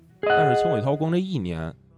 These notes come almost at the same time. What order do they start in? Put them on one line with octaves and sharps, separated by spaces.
G#4 D#5 F#5